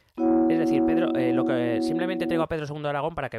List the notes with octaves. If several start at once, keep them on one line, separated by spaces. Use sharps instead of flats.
B3 E4 F#4 C#5 F#5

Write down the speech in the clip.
Es decir, Pedro, eh, lo que simplemente traigo a Pedro II de Aragón para que